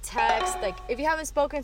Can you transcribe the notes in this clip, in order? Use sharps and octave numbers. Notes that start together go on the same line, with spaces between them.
G#5
F#5
F#4